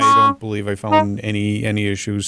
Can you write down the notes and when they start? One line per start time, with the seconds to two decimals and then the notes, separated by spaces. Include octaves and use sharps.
0.01 C#4
0.92 D#4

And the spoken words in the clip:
I don't believe I found any any issues.